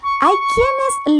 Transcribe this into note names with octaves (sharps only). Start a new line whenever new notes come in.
C#6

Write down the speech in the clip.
hay quienes